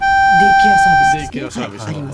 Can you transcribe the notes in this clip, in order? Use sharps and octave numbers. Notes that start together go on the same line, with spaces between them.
G5